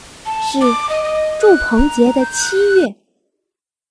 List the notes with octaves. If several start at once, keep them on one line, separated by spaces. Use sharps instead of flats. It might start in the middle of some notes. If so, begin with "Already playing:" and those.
A5
D6
D#5
D#5
F#6
A#5
G6
F#6